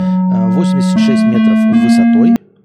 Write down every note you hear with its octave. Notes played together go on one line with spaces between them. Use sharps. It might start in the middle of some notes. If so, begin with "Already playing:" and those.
Already playing: F#3
A3
A3
A#3